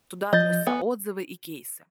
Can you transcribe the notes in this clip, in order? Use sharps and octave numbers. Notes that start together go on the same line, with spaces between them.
F3 D#5 G6 A6
B3 G#5